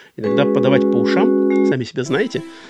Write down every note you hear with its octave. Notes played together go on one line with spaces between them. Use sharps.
G#3 C#4 F#4 G#4 B4
G#3 C#4 F#4
G#3 C#4 F#4
G#3 C#4 F#4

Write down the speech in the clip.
иногда подавать по ушам, сами себя знаете,